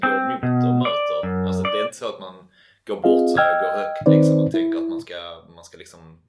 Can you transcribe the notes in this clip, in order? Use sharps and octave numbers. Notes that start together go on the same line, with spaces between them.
C4
B2
D5
F#2
D5
C4 F4 G#4 D#5 F5
D#5 G5 E6 F6 G#6
D#3 C4 D#4 B4 C5 D5
E4